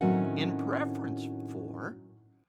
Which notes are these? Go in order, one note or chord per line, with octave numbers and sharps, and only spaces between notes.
A2 D#3 F#3 C4 C#4 F#5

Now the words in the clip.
in preference for